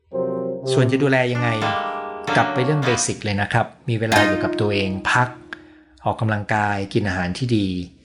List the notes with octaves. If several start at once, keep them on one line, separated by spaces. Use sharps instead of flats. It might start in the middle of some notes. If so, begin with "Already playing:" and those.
C3 F3 F#3 C4 A#4 C5
C3
D4
G3 G#3 A#3 E4 A4
D3 F#3 A#3 C#4 F#4 A4
A#3 B3 D#4 E4 F#4 B4
D#4 F4